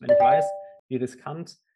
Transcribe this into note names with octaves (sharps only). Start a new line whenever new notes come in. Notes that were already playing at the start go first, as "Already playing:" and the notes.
D5
G5
D5